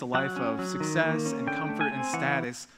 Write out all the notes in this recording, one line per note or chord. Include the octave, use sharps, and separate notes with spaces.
F#3 F#5
C#4
F#3
D#3
A#3
C#4
D3 G5
A3
G#5
C4
E3 F#5